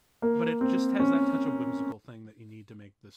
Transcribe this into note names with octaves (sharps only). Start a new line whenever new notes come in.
A#3
C4
C#4